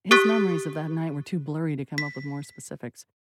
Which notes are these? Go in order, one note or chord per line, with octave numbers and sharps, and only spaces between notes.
G4 C#6 D#6 F#6 A6 B6
B6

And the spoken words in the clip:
His memories of that night were too blurry to come up with more specifics.